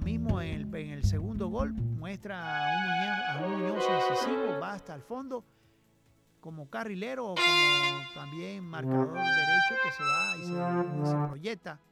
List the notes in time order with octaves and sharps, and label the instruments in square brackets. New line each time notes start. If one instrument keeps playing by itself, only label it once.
[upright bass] E2
F#2
G#3
G2
G#2
A3
A3
A#2
[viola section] F#5 G#5
D#4 G4 C#5
F#4 B4 C5 D#5 B5
C#4 A4
[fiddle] F4 F5
[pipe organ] C3
G5
C5
E6
F3
D3